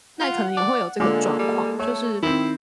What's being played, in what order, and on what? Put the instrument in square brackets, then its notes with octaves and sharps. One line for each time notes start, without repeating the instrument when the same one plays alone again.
[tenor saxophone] F4 [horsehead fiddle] F#5
[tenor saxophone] D5
[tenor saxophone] D3 [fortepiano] G#3 F4 D6 [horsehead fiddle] A#3 A4
[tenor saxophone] G3
[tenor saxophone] A3 [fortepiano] C#5
[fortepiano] D#3 C4 [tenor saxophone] E4